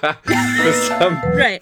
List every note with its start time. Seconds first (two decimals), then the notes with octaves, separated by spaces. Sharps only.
0.28 A2 A3 B3 G5 E6 G6 A6 C7
0.58 A#3 D#4 B4 E6
0.91 E5 F5 A5
1.23 E1 E3 F#3 A#3 B4